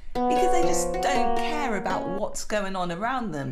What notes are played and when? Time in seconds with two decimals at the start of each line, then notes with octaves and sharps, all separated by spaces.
0.15 B3
0.36 C#5
0.63 F3
0.94 F#4
1.15 A#3
1.36 A#4
1.90 C#4